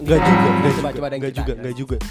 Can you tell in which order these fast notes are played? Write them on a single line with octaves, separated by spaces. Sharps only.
F#3 G#2 F2 G3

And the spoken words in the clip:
enggak juga, Nggak, enggak coba- juga, coba enggak juga, enggak juga.